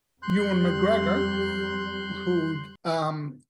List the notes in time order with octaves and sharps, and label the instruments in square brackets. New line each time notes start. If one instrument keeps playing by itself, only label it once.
[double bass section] F2 G3 [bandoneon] C6 F#6 G6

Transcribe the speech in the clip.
Ewan McGregor, who um,